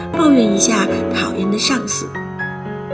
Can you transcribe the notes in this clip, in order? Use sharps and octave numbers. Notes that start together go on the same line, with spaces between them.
D3 F#3 B3 E4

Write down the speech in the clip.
抱怨一下讨厌的上司。